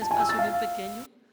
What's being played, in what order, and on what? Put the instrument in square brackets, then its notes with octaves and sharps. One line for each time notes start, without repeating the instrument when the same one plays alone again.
[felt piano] A5
G#5
E6
A6
F5